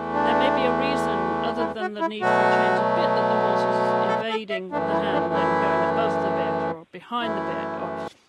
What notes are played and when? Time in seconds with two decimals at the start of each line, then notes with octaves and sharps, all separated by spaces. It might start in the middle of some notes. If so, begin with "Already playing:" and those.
Already playing: E2 E3 A3
0.14 D4
1.59 E4
1.80 F#4
2.00 E4
2.21 B2 F#3 A3 F#4
4.08 A4
4.29 A4
4.50 E5
4.71 F#2 E3 A3 D4
4.92 E4
5.12 D4
5.34 E4
7.21 F#2 E3 A3 E4